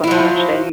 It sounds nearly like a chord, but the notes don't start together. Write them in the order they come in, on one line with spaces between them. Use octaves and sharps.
E4 F#3 F3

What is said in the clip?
an vielen Stellen